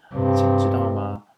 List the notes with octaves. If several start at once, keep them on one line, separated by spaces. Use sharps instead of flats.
G2 C3